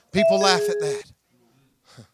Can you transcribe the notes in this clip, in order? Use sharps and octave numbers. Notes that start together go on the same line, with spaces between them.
E5
G#4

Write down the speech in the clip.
People laugh at that.